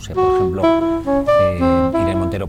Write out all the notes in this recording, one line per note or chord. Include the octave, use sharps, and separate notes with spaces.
F#4
E4
E4
C#4
D5
C4
E4
E4